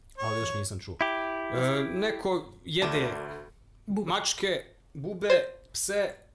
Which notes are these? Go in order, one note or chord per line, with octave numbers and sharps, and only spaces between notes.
C#5
E4 G4
D2 D4
C5 G#6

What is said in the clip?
Ali još nisam čuo. E, neko jede Bube. mačke, bube, pse,